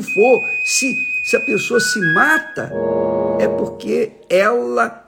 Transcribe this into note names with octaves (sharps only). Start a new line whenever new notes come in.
D#7
F#6
G#6
E2 A#2 G#3 A#4 C#5